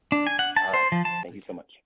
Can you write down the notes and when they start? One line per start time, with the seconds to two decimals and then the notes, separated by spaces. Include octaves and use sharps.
0.12 D4
0.27 G#5
0.39 F#5
0.56 A5
0.74 C5
0.92 F3
1.05 A5